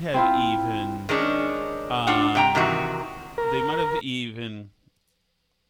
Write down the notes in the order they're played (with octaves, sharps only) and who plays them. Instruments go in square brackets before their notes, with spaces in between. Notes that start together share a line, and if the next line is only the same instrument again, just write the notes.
[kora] C4 E4 F4
[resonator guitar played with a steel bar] D#3 G#3 C#4 D4
D4 F4 F#5
C3 G5 A#5
C3 D#3 E3 F#4
[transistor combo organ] A#4